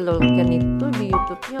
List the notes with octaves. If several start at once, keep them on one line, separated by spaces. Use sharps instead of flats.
B2 E7 F#7
G5 C#6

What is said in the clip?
Lolken itu di YouTube-nya